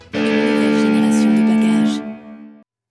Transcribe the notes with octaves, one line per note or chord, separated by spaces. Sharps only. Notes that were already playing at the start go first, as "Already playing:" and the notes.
A3 D4